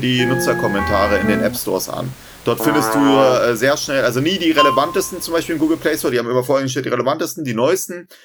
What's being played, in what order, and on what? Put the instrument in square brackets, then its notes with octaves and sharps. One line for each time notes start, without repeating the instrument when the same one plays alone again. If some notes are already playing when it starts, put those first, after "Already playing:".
[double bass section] F3 A#3 [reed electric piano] F4 [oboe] G#5
[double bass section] E2 [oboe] G4 [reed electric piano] G#5 C#6
[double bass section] B2 [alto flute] A3
[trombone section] A2
[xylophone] C6 F7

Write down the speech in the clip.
die Nutzerkommentare in den App Stores an. Dort findest du äh, sehr schnell, also nie die relevantesten, zum Beispiel im Google Play Store, die haben immer vorhin steht die relevantesten, die neuesten.